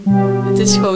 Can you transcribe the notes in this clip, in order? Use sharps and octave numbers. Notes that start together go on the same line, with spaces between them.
B2 G3 G4
G#4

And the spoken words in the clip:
Het is gewoon...